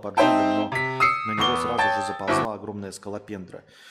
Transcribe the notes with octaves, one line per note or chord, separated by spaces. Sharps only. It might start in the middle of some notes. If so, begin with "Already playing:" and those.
C4 D#4 C5 E5 G5 A5
C3 B6
D#6 E6 C7 C#7
E2 B3 C#6 D6 G7
C#5 G5 A5 A6
G1 C4 E4 F#4 C#6 D6